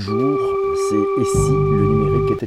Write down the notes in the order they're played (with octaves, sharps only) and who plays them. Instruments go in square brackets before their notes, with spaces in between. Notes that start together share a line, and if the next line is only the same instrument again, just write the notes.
[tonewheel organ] G4 D6
[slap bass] G1 C#3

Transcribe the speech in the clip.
jour, c'est et si le numérique était